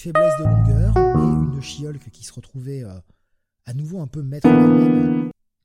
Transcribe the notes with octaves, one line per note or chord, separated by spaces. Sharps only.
D#5
A1
F#4
D#2
D3 E3 A#3 B3